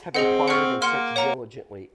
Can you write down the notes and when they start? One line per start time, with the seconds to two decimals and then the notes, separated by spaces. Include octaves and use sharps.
0.15 C4 G#4 D#5 F#5
0.48 F#5 C#6 F6
0.81 A#3 F#5 C6 F6
1.16 C#5 F#5 A#5